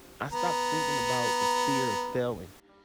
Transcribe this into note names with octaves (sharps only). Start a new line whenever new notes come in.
B3 A#5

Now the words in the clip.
I stopped thinking about the fear of failing